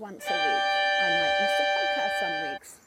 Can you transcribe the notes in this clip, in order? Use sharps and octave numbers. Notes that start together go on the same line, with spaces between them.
D5 G5